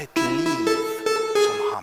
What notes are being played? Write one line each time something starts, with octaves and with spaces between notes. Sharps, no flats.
E4
E4
A4
A4
G#4